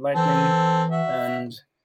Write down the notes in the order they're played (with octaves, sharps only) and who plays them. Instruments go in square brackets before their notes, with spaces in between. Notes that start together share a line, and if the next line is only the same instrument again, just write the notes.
[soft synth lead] E3 [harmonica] C4 A4
[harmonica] F#4 E5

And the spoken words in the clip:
Lightning, and